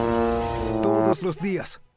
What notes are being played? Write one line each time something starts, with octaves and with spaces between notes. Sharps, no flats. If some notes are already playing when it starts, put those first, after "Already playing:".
Already playing: A#2
A2